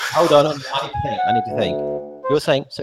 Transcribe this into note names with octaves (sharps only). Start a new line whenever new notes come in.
G#5
F#5
D2
C5